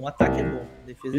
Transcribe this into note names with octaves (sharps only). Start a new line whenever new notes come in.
C2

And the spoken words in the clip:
Um ataque é bom. e